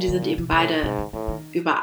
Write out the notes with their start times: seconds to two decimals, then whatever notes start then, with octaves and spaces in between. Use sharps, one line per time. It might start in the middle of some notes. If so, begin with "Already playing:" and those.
Already playing: A#2
0.08 D3
0.22 C#3
0.38 C3
0.53 A2 C#3
0.63 C3
0.83 G#2 C3
0.99 D3
1.13 A2 D#3
1.28 D#3